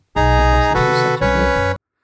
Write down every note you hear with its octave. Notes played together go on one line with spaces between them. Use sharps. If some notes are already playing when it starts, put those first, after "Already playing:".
B1 D#4 G#4 A#5
C3 D#3 F#4 A4 B4
C2 C#4 B4 C#5
F#2